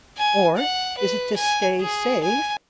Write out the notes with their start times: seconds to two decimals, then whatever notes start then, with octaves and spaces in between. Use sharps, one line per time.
0.17 G#5
0.57 F#5
0.98 B4
1.36 G#5
1.80 G#4
2.23 G#5